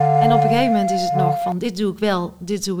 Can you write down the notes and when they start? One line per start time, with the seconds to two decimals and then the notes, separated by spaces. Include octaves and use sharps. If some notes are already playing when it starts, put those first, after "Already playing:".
Already playing: D3 F5
1.13 D3